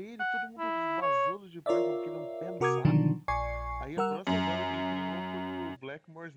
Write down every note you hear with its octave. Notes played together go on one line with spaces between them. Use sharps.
F#5
E4
C#5
F4 A#4 C#5 D5 E5
C3 F#4 A#4 D6 D#6 G#6
B2 D3 D#3 F3 F#3 D4
A#1 D5 G#5 C#6 C7
G3 A#4 F#5 E6
F#2